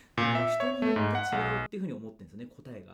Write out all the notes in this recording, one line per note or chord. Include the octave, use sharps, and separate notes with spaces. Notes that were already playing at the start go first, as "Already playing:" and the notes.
A#2
E5
C#5
A3
G#2
F#5
B1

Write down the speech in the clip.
あの、人によって違うっていうふうに思ってるんですよね、答えが。